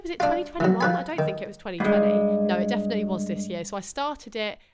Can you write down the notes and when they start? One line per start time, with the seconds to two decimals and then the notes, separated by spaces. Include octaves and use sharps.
0.20 D4 F4
0.60 E3 F#3
0.81 F3 B4 G#5
1.19 D#3
1.80 G2 G#3